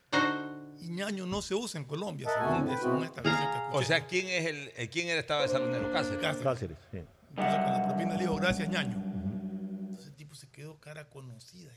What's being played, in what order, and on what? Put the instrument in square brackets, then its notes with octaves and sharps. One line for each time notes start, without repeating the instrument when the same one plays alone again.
[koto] D3 D#4 F#4 C5
[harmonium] A#4 D#5 E5 F#5 A5
E2 C3 A3 F#4 A4 G#5
F2 A2 D3 F3
B4 G5
G#3 B3 C4 E4 F#4
[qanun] G#4 F5 A#5
[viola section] A#3 D4 [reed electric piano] C5
[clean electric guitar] F#2 G3 D#5 E5 F#5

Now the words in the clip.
Y ñaño no se usa en Colombia, según, de- según esta versión que escuché. O sea. ¿quién es el, el- quién era estaba de salonero? Cáceres. Cáceres. Cáceres, sí. Entonces cuando la propina le dijo, gracias ñaño. Entonces el tipo se quedó cara conocida.